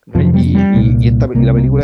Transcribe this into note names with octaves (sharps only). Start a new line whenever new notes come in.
F2 C3 F3
F3
G3
G3
C2 A#2
C2 C3 A#3
A#3